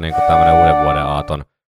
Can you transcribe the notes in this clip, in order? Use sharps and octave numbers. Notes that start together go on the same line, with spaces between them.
D3 D4 D5 F#5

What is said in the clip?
niinku tämmöinen uuden vuoden aaton